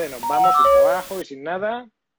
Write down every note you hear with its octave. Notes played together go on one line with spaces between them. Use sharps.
A#5
F#5
E6
D6
C#5